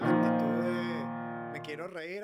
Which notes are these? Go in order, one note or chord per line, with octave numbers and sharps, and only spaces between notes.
A#2 D#3 F3